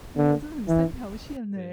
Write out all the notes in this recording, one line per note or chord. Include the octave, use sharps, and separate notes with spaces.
D3
E3